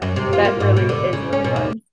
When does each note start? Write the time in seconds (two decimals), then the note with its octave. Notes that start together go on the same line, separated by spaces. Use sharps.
0.02 F#2
0.16 C3
0.33 F4
0.45 A#3
0.60 G#2
0.77 B2
0.89 D3
1.13 C#3
1.33 C#4
1.44 B2
1.56 D#2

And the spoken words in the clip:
that. So, That really is what it was.